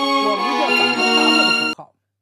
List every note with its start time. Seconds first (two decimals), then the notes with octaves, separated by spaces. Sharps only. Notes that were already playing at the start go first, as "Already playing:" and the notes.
Already playing: C#4 G#4 C#6
0.37 B3 F4 G#4 C#6
0.67 F6
0.97 A#3 D#4 F#4 F6